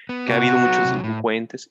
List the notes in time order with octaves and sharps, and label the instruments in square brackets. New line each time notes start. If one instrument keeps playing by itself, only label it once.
[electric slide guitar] B3
[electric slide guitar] C3 [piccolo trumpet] F#4
[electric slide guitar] B3
F#3
C3
A2